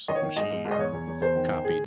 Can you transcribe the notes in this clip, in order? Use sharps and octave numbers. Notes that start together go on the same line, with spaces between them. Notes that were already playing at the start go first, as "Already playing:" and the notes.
D#3 D#5
C#5
D#3
G#2 D#5
G#2
G#2
D#5
E2 C#5
E2
E2
E2 C5
D#3
D#3
A2 G#4